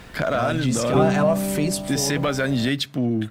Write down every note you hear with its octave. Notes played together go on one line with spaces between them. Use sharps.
C3 G3 D4